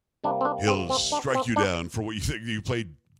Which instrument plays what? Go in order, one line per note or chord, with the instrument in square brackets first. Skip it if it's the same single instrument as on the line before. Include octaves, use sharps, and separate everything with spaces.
[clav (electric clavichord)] C3 G3 A#3 D4
C4
D4
C4
C4
D4
C4
D4